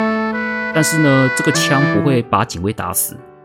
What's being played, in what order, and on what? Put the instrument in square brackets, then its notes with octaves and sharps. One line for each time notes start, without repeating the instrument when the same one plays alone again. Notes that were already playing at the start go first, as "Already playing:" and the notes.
Already playing: [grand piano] A3 [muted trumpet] A4
[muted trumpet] B4
B4
[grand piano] E3 [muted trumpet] D5
[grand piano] E3